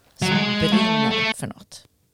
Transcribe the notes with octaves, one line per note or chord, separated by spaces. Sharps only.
F#3
G#3
A3
A3